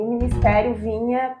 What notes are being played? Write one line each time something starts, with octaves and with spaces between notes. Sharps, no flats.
E2
A#2
G#2
E2